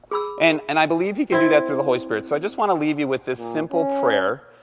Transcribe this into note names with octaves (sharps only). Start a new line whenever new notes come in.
G#4 B5 E6
C4 E4
A#2
C#4